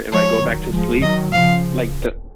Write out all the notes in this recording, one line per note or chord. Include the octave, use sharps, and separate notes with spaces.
F3 G#3 C#5
D#3 F#3
F3 G#3
D#3 F#3 D#5
C#3 F3 F5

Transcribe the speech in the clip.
If I go back to sleep, like the